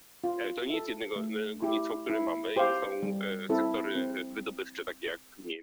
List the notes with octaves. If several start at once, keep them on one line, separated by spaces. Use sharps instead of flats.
F4
A4 E5
A3
E4 G4
E4
G4 C5 F5
G3
C4 E4 A4
C4